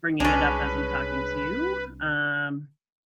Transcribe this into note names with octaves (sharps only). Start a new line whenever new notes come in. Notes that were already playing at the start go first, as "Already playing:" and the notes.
C2 G#3 C#4 D4 B4 D5